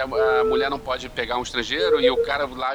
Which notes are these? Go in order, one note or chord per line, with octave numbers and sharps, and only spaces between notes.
A4
A4
A#4
B4
A#4